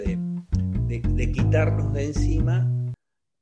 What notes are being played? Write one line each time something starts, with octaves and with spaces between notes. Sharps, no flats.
F3
F#2
A#1
F1
G#1
G1
B2